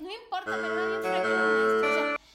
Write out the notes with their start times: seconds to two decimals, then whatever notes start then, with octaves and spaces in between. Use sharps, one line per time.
0.46 A2
1.04 F#3
1.23 A2
1.83 D4